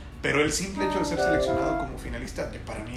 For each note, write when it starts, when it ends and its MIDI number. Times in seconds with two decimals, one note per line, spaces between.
0.77 1.13 62
0.77 1.04 63
1.18 1.68 48
1.18 1.47 74
1.18 1.36 78
1.47 1.81 64
1.47 1.84 77